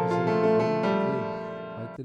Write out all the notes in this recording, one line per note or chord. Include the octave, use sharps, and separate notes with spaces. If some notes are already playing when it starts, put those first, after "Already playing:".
Already playing: A#2 F3 F4 A4 A#4
F4
A3
A3
A3
G3